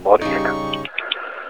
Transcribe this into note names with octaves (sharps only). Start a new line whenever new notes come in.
C#3 G3 D#4 G4 D5 C#6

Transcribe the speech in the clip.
Noriega.